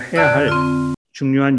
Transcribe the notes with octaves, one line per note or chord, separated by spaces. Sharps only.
F2 D3 D5 E6
C4 F4